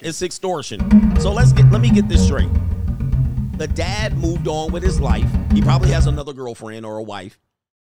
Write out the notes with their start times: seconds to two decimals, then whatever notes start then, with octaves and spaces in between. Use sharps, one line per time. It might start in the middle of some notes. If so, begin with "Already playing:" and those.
0.79 F#3
0.91 G#3
1.03 F#3
1.10 F3
1.16 D#3
1.40 C3
1.57 C3
1.73 A#2
1.89 G#2
2.14 F#2
2.39 F2
2.55 F#2
2.71 F#2
2.88 A#2
3.00 C#3
3.12 C3
3.25 A#2
3.37 G#2
3.53 F#2
3.70 F#2
3.86 A#2
3.99 C3
4.11 C#3
4.23 C3
4.36 D#3
4.68 F3
4.85 D#3
4.97 C#3
5.10 F#2
5.22 A#2
5.34 F#2
5.50 G#2
5.62 C#3
5.67 C3
5.83 C#3
6.00 C#3